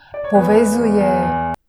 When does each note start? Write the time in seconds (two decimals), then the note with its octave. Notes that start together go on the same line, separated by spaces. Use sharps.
0.14 D5
0.24 C#5
0.35 E2 B3 B4
0.57 E3
0.79 E2
1.00 E2
1.22 E2